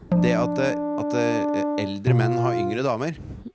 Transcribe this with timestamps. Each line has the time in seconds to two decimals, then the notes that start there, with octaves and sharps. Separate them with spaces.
0.12 F3 D4
2.07 B2 F4